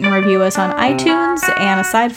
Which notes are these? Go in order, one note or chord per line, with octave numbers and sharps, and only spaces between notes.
D5
D5
D4
C3
C#4
F#4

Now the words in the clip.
and review us on iTunes. And aside